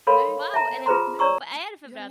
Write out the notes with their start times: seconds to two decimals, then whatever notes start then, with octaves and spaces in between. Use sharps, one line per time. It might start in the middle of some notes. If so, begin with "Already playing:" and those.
0.07 A4 A#4 C#5 F5 B5 C6
0.54 E5 A5 A#5
0.86 F4 G#4 B4 C5 A#5 C6
1.19 C#5 D5 A#5 C#6 E6